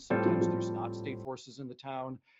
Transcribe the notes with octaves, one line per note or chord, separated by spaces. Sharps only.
A2 G3 C4 F4 A4
F3
F3